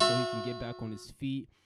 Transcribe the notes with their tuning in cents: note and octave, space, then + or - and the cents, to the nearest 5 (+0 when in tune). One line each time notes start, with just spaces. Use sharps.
F#4 -35 E5 +15 C#6 -40